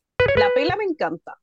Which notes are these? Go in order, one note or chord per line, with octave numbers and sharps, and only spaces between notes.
B4
C#5
B4